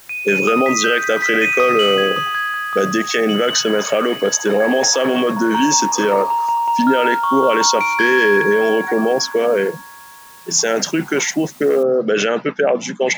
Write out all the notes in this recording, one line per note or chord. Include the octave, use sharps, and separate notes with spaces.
D#7
D#7
D#6
B6
G6
B6
B6
D#7
D#6
F#7
G#6
D#6
G#6
G#6
D#6
D#6
C#7
F#7
F#7
G#6
C#7
F#7
G#6
G#6
G#6
A#5
C#6
C#6
A#5
A#5
A#5
A#5
A#5
A#5
A#5
A#5
F6
A#5
C#6
F6
A#5
D7
G#6
G#6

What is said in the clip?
et vraiment direct après l'école, bah, dès qu'il y a une vague, se mettre à l'eau. C'était vraiment ça mon mode de vie. C'était finir les cours, aller surfer et, on recommence. quoi. Et c'est un truc que je trouve que bah, j'ai un peu perdu quand je